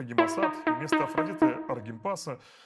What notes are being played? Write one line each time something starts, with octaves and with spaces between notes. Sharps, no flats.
E4
D#4
D#4
D#4
D#4
D#4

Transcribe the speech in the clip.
Агимасад, вместо Афродиты– Аргимпаса.